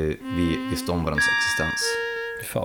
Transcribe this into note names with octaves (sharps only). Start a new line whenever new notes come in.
C4
A#5 D6 G#6
A#4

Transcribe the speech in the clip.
vi visste om varandras existens. Fan